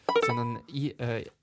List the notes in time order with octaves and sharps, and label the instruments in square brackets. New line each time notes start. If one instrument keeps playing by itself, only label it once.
[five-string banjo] B5
A#4
A4
B5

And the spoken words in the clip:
sondern I, äh,